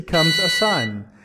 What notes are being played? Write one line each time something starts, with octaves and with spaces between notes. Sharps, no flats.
F#6 B6